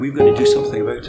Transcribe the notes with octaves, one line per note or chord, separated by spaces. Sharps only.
G#4